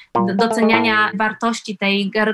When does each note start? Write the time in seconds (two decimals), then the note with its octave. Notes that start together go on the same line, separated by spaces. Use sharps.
0.15 A#2 A#3
0.39 A#3
0.51 A3
0.62 G#3
0.73 A2 A3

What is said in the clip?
doceniania wartości tej